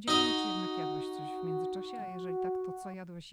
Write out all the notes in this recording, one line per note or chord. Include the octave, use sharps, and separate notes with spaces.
D#4 F#4 D#5